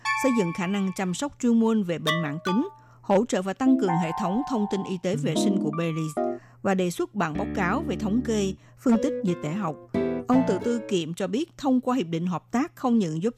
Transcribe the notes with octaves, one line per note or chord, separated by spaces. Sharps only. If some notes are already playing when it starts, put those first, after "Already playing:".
A5 C#6 D7
D#5 C#6 D6 B6 F#7
A5 D6 F#6
C4 E4
F#5 G5 A5 A#5 C6
D3
G#3 B3 D4 D#4 F4
D6
B3 F4 G4 D#5 F5
D2 D3
B3 B4 C#5
F4 C5
E2 B3 E4 G4 A4 C5
A#2 F3 C#4 D5 E5 A5
D#4 A4 C#5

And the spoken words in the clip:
xây dựng khả năng chăm sóc chuyên môn về bệnh mãn tính, hỗ trợ và tăng cường hệ thống thông tin y tế vệ sinh của Belize và đề xuất bản báo cáo về thống kê, phân tích dịch tễ học. Ông Tự Tư Kiệm cho biết thông qua hiệp định hợp tác không những giúp